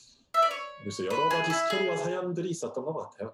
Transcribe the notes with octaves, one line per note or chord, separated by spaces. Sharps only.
E5
D5
C#5
B4
G#4
E4
G#4